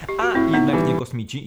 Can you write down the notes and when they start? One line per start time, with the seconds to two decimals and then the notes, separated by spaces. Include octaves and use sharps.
0.09 G4
0.22 F#4
0.35 A2 C4 E4
0.54 B3 D#4
0.73 E3 G3